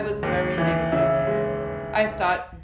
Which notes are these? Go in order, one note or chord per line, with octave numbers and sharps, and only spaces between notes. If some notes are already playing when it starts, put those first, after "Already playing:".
Already playing: C#3 G#3
D#2
E3
C#3 E4 E5
G#3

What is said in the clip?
was very negative. I thought